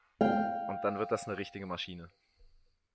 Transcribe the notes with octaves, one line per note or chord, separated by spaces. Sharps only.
F5 G5